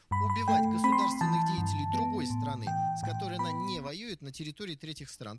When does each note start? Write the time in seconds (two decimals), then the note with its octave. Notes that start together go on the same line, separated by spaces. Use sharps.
0.11 G2 B5
0.30 B5
0.48 A3 G5
0.84 C4 B5
0.92 C6
1.01 B5
1.21 E3 A5
1.58 G2
1.93 B3
2.30 A2
2.66 E3 G5
3.03 A2 G5
3.39 B3 B5